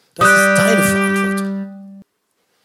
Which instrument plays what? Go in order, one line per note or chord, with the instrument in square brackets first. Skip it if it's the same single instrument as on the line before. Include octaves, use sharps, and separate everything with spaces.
[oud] G3 [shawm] G4 [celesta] D#6 F#6